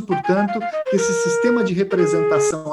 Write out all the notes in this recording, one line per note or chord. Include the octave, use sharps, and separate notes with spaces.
G5
G#5
G#5
F5
F5
D#5
C5
A#4
A#4
G#4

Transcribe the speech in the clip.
portanto, que esse sistema de representação